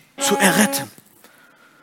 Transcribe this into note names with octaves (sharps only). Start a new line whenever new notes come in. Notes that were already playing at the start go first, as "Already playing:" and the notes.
C#4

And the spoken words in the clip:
zu erretten.